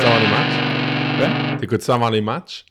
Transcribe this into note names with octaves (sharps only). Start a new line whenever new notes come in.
B2 D3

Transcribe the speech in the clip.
ça avant les matchs? Quoi? T'écoutes ça avant les matchs?